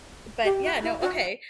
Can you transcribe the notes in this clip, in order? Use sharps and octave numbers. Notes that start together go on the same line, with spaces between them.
G4
F#4
E4
F#4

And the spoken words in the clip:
but yeah, no. Okay.